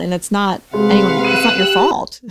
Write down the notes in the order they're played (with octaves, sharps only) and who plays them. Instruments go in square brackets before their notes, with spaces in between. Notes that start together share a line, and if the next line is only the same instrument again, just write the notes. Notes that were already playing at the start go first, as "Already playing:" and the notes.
[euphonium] C3 [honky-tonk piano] G#3 [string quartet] B4 F5 F#5
[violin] E6 F#6 [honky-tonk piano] D#7
[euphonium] G4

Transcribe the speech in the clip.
and it's not anyone. It's not your fault.